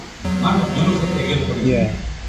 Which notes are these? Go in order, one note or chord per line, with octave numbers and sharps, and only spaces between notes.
E2 F#3